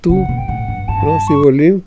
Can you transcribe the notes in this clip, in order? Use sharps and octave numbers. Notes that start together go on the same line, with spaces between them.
C#3 F#5
B2
G5
A2 F#5
G2
G2 A5
C#6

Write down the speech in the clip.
tout. Non, volumes,